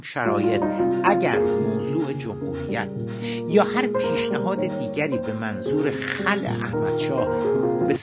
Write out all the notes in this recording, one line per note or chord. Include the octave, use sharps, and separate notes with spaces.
G3 F4
F4
G3
D#4
C3 F4
C3 F4
A#3 G#4
C#3
C#3
C#3
C#3 A#4
G3
A#2
A#3
G#3
G#3
C5
A#3 A#4
G3
D#3 C#5
D#3
A#3 C5
A#3
C3 G#4
C3
G3
A#2
D#3 A#4
D#3
C5
A#3 A#4
G#4
C3
F4
F3 F4